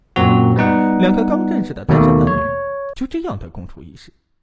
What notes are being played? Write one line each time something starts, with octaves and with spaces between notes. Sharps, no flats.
F#2 A#2 C4 F#4
G3 B3 D#4 F#5
D#2 B2 D#3 A3 A#3
C#5